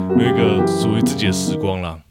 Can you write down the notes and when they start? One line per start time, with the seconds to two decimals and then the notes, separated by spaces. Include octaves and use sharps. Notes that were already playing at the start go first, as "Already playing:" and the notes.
Already playing: F#2
0.10 F#4
0.15 C#3
0.25 G4
0.37 F#2
0.43 F#4
0.58 E3 G4
0.81 F#2
1.02 C#3
1.24 F#2
1.46 D#3